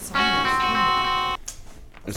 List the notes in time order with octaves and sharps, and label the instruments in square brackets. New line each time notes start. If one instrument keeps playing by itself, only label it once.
[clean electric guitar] C#4 [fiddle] F#4
[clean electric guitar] C4
[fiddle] F#4
[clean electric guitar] C4
C4